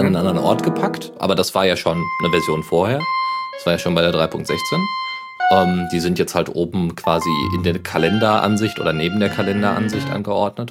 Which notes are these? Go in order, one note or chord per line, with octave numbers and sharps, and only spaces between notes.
D#3 E3 G3 G#3 A#3 B3
C6
C6
C#5
C6
F#5
A5
C6
F#2
F5 G5
F5
B3
A#2
C#3 C5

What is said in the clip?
an einen anderen Ort gepackt, aber das war ja schon eine Version vorher. Das war ja schon bei der 3.16. Ähm, die sind jetzt halt oben quasi in der Kalenderansicht oder neben der Kalenderansicht angeordnet.